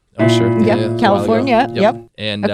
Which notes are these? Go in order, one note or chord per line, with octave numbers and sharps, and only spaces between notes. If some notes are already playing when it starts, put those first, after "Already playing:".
A#2 E4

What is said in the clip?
Oh sure. Yep, Yeah, yeah, it was a while ago. California, yep. And Okay.